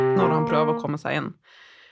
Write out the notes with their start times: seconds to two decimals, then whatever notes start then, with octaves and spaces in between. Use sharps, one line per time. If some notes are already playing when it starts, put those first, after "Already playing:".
Already playing: C3
0.20 A#3
0.49 A#3